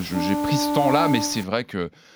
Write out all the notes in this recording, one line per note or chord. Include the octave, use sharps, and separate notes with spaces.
D4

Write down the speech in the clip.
je- j'ai pris ce temps-là. Mais c'est vrai que